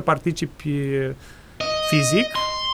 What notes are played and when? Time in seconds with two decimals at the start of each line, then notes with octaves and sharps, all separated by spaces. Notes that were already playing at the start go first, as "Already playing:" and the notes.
1.61 D#5
2.35 C6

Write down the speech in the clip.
participi fizic,